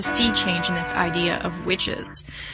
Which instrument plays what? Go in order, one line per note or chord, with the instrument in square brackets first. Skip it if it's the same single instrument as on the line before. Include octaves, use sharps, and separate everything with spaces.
[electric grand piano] G2 D4 E4 [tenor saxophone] B3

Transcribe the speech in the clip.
sea change in this idea of witches?